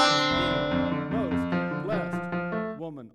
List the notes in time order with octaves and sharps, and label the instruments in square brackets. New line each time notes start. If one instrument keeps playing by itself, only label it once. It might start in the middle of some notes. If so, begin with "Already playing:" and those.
Already playing: [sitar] C4 D4
[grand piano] D3
F1
D3
F2
D3
F2
F2
F3
D3
F3
F3
F3
A3